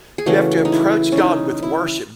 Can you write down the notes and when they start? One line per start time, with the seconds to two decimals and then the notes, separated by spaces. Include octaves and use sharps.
0.18 G#4
0.26 C#3 E3 A3 F#4
0.65 D#4
0.72 E4
1.12 C#4
1.17 D#4
1.63 E4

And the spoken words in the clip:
you have to approach God with worship.